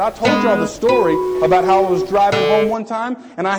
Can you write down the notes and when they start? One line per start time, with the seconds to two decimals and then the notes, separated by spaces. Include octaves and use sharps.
0.25 G#3 B3
0.89 F#4 B4
2.32 D3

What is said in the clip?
I told y'all the story about how I was driving home one time and I